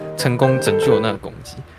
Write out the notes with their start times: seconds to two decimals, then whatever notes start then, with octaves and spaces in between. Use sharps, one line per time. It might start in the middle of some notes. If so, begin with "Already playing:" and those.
Already playing: D#2 D#3 G3 D#5
0.19 D#2 B4
0.43 C5
0.55 D#3 G3
0.66 A4
0.82 A4
0.90 A2 B4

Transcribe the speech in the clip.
成功拯救了那个公鸡。